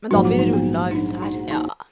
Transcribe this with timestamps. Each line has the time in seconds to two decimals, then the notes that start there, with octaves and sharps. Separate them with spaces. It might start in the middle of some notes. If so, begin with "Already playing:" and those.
0.11 A#1 G#2 F#3 D#4
0.25 F4
0.39 D#4
0.53 B3
0.91 D#4
0.95 D4
1.22 D#4
1.51 D#4